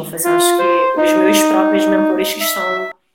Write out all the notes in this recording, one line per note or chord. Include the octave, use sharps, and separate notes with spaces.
F4
C5
D#4
E5